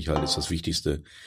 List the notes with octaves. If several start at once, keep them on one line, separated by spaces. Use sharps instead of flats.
C4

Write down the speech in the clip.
ich halt ist das Wichtigste,